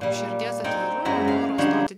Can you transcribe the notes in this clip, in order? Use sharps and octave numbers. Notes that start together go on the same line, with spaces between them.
A#2 G3
C4 D#4 A4 G5 G#5
F#2 G#3 E4 F#4 E5 A#5
C#3 F5
D3 F3 G3 D4 D#4 C#5